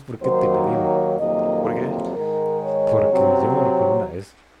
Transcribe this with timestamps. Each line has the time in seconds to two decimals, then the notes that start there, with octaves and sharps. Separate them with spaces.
0.21 D#2 D#3 F#3 A#3 C5
0.70 C#5
1.18 F2 C3 D#3 F#3 A#3 D#5
2.13 G#2 D#3 G#3 A#4
2.62 C#5
3.10 C3 F#3 C4
3.59 C#5